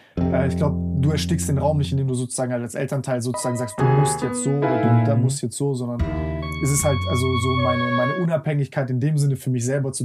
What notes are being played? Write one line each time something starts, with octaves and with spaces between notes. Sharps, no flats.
F2 C3
D#5 B5
D#2 C3 F#4 G#4 G#5
B3
D#4 E4 A4 B4 F5 G#5
D#2 C#3 E4
C#6
F#2
C#5